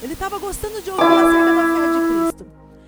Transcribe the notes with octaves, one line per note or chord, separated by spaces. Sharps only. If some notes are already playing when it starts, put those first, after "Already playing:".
E4 D6